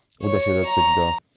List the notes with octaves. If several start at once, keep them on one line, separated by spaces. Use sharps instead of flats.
C#5
A#5